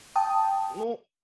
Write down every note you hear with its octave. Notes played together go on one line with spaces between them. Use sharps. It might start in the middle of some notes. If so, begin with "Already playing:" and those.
G5 A5 D#6